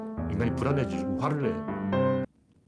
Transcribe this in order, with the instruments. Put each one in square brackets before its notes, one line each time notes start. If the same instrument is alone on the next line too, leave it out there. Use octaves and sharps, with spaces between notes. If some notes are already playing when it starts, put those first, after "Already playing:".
Already playing: [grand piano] A3
E2
C3
G3
C4
D3
A3
G2
C3 C5